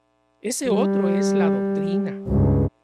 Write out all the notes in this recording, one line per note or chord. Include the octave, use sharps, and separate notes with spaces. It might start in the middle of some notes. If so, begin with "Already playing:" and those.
G3
C#2 G2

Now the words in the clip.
ese otro es la doctrina.